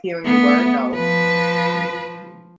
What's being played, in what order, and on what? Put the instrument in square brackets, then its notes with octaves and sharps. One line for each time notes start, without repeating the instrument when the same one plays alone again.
[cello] A3 B3
[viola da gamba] F3 [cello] B4